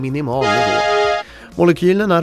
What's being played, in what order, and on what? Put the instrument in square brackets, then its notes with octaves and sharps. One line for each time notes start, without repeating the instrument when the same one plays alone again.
[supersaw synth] G#4 D#5 F5 G#5